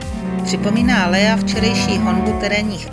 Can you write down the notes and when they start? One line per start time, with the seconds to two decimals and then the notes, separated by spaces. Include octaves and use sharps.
0.11 F#3 A3
0.57 D2 C3 E3 G3
1.04 G3
1.50 A2 E3 G3 B3
1.96 F#3 A3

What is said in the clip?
Připomíná Lea včerejší honbu terénních